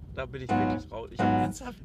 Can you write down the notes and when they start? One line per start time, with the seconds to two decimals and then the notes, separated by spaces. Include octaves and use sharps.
0.49 G#2 F#3 B3 F4
1.19 G#2 F#3 B3 F4